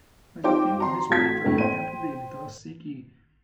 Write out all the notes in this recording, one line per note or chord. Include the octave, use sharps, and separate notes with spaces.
D#4 F4 G4 C5 G5 D6
F#4 A#5 C6
A2 F4 F#4 G#6 B6
A2 D3 A#3
C5 G5 D#7